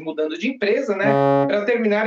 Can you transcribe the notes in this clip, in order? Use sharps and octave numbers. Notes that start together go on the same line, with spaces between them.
C#3 C#4